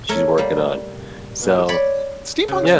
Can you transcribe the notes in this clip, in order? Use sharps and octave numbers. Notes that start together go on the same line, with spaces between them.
A3 A#4 C#5
G3 A#3
C#5 D5 B5
C#3